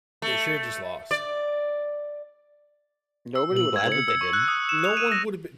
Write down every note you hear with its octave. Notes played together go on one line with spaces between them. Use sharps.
A3
D5
E6
F#7
G#6
C#7
E6
C#6
F#6
D#6
E7
F7
D#7
A#6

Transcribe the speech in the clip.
They should have just lost. Nobody I'm would have glad blamed that they didn't. No one would have been.